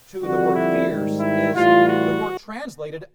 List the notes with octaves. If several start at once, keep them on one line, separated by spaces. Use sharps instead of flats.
F2 D3 G3 F#4
E4
G#2 D#3 G3
E4
A2 E3 G3 F4
F#4